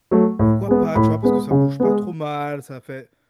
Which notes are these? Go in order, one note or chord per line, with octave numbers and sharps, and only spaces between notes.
F#3 A3
A2
G#3 B3
A2 B5
G#3 B3
C#3
G#3 B3